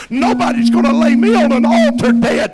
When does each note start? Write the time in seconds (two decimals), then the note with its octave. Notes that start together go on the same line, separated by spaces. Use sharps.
0.19 B3
0.55 A#3
1.93 B3
2.01 A#3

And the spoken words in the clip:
Nobody's going to lay me on an altar dead.